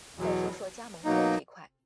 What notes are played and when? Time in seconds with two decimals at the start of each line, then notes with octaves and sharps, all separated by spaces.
0.16 E2 B2 F#3
1.05 B2 F#3 A#3 D#4